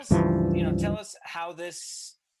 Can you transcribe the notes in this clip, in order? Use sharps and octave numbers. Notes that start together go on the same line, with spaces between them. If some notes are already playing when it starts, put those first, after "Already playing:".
C#2 G2 E3 F3